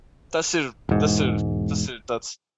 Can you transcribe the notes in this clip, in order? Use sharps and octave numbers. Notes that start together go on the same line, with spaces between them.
E1 G#2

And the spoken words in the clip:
tas ir, tas ir, tas ir tāds